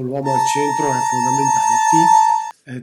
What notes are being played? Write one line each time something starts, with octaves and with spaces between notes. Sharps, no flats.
A5 A#5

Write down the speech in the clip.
l'uomo al centro è fondamentale. Ti, eh,